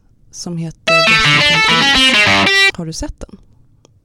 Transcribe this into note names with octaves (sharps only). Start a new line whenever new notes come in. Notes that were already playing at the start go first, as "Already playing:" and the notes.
E5
A3
D3
D4
A4
E3
C#4
C4
G#3
G2
G4